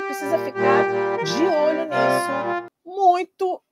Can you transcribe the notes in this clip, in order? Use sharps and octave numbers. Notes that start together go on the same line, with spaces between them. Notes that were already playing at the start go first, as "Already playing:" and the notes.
Already playing: G4
A#2 G3
A#2 G3 G4
A#2 G3
A#4
A#2 G3 G4
C3 G3
C3 G3 F4
A#2 G3
F4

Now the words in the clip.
precisa ficar de olho nisso muito